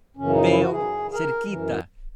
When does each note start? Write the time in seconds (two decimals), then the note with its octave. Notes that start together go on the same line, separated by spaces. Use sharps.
0.17 F#2 C#3 E3 C#4
0.33 D#4
0.50 E4
0.60 F#4
0.71 G#4
1.11 G#4
1.14 A#4
1.47 F#2 E3